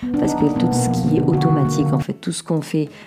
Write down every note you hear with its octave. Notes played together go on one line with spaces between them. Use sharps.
B3
D4
F#3 D#4
A#3 D4
B2 B3
B2 A#3
F3 A#3
B3
A#3 D4
D3 D#4
D3 F#4
F#3
A#3
D3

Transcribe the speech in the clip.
parce que tout ce qui est automatique, en fait, tout ce qu'on fait